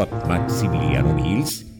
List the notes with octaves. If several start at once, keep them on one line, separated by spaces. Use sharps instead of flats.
A#2
C3
A#2
A#2
C3
F3
D#3
D#3
F3
D#3